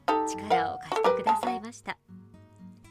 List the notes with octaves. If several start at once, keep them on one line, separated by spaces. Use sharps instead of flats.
D#4 G4 A4
A#4 F5 F#5
F#4 A4
G4 A#4 B4
G#3 A5
F#3 F#4